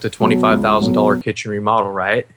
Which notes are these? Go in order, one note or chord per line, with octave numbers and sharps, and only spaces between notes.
B2 F#3 B3
C#2
B2 F#3 B3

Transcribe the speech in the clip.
the twenty five thousand dollar kitchen remodel, right?